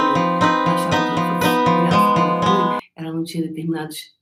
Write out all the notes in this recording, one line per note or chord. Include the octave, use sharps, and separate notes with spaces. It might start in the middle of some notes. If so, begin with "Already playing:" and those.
Already playing: C4 D#4 B4
F3
C4 D#4 B4
F3
B3 D#4 B4
F3
B3 D#4 B4
F3
G#3 B3
F3
G#3 B3